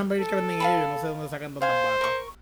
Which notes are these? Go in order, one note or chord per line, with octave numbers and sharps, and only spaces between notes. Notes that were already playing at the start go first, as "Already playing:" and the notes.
A4
F5 A5 B5
C5 F5 G#5
A#4 C#6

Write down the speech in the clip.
hamburguesas que venden ellos, yo no sé dónde sacan tantas vacas.